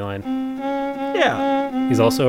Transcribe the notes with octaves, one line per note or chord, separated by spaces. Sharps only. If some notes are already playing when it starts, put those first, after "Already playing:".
C4
C#4
C#4
C#4
C4